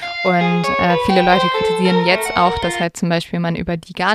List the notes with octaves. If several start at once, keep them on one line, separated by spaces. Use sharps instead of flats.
F5
G#4
C#5
B4
G5
C5
A4
A#4
A3
F#5
A#4
F4